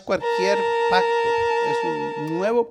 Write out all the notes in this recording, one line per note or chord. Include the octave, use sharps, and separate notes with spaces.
A#4 A5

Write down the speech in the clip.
cualquier pacto, es un nuevo